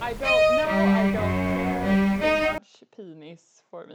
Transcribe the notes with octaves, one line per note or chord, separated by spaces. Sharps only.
D#5
G3
F#2
G3
D#4